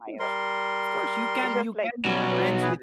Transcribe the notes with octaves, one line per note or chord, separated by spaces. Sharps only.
G3 A#4 C6
B1 F#3 G3 C#4
E3 G#4 B4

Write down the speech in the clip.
course. Of course, you can you like, can be friends with